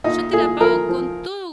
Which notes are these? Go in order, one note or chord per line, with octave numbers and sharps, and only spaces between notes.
A#2 D#4
A#2 G#4
F3 A#4
F3